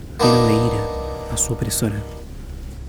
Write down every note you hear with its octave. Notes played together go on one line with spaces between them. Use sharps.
A#3 B3 D4 D#4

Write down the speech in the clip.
lleno de ira, a su opresora.